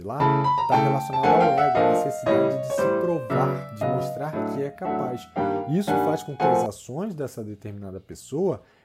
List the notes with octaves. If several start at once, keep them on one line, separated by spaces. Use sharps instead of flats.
C#3 E3 A3 A5 B5
B5
A#5
C#3 E3 A3 G5 A5
A5
A#2 F3 A3 D4 F#5 G#5
F5 G5
E5 F#5
A#2 F3 A3 D4 D#5 F5
A2 E3 G3 C#5 D#5
C#5
A2 E3 G3 C5 D5
C#3 F#3 B3 D5 E5
C#3 F#3 B3 D#5 F5
A2 F#3 A3 D4
A2 F#3 A3 D4 E5 F#5
G2 D#3 G3 A#3 D4 F5 G5
G2 D#3 G3 A#3 D4 F#5 G#5
A#2 F3 A3 C4 F#5 G#5